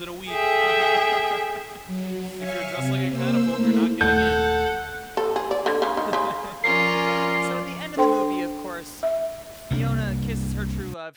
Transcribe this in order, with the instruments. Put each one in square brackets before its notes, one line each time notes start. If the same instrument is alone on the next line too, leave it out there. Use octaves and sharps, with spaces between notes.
[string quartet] G#4 A4 E5 G5
[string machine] F#3
C#5 E5 F5 G#5 C#6
C3
A#3 C5 E6
A3 A#3 E4
[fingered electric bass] D#1 A3 [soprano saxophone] A4 [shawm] F#5 [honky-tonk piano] G6
[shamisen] A4
G#4
D5
D3
C#3
D#3
C#3
[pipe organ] F3 D5 [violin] C#4 F4 [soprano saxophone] A#4 [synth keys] C7
[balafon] D4 A4 C5 G5 C6
E5
[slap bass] C2 C3 A#3 D4